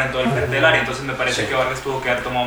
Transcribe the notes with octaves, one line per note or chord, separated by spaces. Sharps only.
A#3
C#3
B2
F2
B2